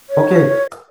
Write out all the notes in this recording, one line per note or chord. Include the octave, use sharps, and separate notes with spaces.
C#5